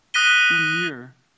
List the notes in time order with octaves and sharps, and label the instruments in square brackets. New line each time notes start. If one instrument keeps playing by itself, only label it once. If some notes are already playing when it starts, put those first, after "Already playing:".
[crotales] D#6 F#6 A#6 B6 D#7 G7